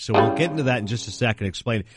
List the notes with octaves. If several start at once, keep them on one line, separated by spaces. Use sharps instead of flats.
C#3 E3 G3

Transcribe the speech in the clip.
So we'll get into that in just a second. Explain.